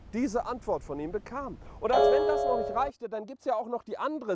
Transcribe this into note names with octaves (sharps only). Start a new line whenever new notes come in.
E4 G#4 C#5 D5 F5 G#5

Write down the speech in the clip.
diese Antwort von ihm bekam. Und als wenn das noch nicht reichte, dann gibt es ja auch noch die andere